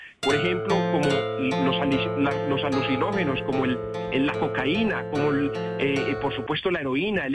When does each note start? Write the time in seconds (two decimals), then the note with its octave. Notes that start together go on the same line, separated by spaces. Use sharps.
0.23 F5
0.29 A2 F#5
0.70 F3
1.03 F#5
1.10 A2 F5
1.51 F3
1.92 A2
2.31 F3
2.72 A2 G#4
3.12 F3
3.52 A2
3.94 F3
4.34 A2
4.74 F3
5.15 A2 F#4
5.55 F3
5.96 A2 F#4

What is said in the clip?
por ejemplo, como los, los alucinógenos, como el, la cocaína, como el, eh, eh, por supuesto la heroína, el